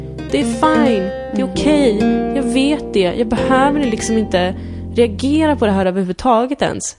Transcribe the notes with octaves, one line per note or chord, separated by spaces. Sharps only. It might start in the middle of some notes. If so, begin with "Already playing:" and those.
Already playing: C2 C3 D#3
D#4
C4
A#3
C4
C4
A#3
C4
A#1 A#2 G3 D#4
A#3
F1 F2 C3 G3 A#3 C4
G4
G4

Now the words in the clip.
Det är fine, det är okej, jag vet det, jag behöver liksom inte reagera på det här överhuvudtaget ens.